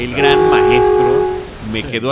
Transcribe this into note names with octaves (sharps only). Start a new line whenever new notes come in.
F#4 G#4